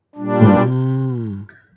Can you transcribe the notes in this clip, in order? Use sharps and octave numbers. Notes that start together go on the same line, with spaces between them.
A#2 G3 D4